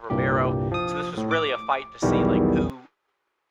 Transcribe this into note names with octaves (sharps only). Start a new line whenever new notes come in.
C2 G2 A#2 G4
F3 D#6
A2
D6
B1 E2 B2 D#3 E3 G3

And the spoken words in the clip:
Ribeiro. So this was really a fight to see like who